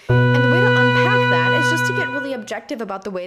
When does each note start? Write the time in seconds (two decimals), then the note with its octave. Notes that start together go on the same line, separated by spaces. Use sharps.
0.10 B2 B4